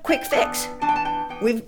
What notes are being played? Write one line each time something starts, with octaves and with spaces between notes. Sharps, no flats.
G5
E3 B3 D4
E3 B3 D4 A5
G5
A5
G5
E3 B3 G5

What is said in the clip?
quick fix. We've,